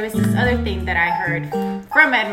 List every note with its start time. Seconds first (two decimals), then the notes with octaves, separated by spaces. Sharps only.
0.14 A2 C#3 G3 A3
0.46 D#2 A#3
1.07 G#5 A5
1.27 D3
1.52 G3 A#4 G5
1.91 G#5 A5 D#6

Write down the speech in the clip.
was this other thing that I heard from Ed